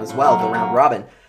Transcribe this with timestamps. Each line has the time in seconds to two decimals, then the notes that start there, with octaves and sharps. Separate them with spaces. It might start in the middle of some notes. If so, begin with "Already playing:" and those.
Already playing: C3 F3
0.09 A2
0.24 F#3 A#3
0.39 C3 A3
0.54 F#3 A#3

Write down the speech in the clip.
as well, the round robin.